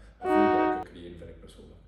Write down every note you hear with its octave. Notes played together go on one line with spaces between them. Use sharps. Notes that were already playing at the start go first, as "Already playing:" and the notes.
D#4 F#4